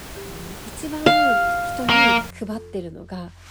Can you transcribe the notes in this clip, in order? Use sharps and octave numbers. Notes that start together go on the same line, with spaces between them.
F5
A#3